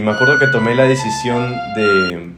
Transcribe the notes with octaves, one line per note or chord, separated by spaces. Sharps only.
F#6
B5
A5
F5
F6